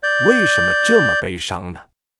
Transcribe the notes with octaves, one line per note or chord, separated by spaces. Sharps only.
D5 G6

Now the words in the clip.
为什么这么悲伤呢？